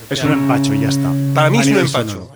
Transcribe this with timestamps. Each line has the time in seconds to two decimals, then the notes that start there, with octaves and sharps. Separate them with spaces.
0.25 C#3 C#4 E5 A#5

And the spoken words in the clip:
referir. un empacho y ya está. Para mí A es un empacho. sonoro.